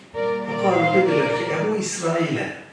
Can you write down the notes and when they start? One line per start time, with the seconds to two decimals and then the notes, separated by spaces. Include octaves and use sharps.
0.16 A#2 G3 A#3 A#4 D5
0.46 A#4 D5
0.77 C5 F5
1.08 A#4 D5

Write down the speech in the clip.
Fekalu dediler ki Ebu İsrail'e